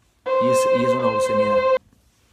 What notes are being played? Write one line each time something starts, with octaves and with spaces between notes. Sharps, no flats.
C5
C5